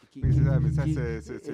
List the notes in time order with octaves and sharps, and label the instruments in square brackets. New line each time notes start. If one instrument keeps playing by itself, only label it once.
[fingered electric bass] D2 C3 D#3